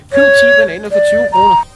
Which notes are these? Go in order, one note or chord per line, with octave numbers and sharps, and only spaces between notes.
C#5
D5
A#5